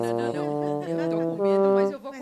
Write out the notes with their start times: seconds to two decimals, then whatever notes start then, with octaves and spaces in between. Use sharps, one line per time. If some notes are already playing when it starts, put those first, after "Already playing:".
Already playing: A#2
0.33 D3
0.86 E3
1.39 G3